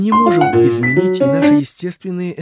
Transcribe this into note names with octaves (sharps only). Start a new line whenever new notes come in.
C6
F4
F#5
A#2
B6
F#3
C#4
D4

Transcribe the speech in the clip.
не можем изменить и наши естественные